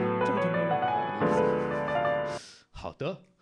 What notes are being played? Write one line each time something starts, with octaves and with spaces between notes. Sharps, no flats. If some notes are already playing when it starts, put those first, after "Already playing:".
Already playing: A2 F#3 B3 A4
B4
C#5
D5
F#5
F#5
G#5
D2 D3 F3 G#3 B3 D5
A4
B4
D5
D5
F5
D5